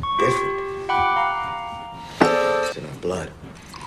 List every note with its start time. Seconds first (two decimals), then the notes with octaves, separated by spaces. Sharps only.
0.03 C#6
0.19 F4 G4
0.89 F#5 G5 B5 D6 F#6
1.16 F5 A#5
2.20 B3 G#4 A4 C5 D5 A5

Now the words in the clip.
different. It's in our blood.